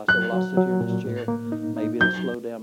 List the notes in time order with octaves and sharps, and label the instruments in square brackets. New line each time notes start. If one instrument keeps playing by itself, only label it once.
[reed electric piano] F#3 [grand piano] F#6
[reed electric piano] F#3
F#3
A#2
A2
A#3
D#4
D#4
[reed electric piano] F#3 [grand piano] G6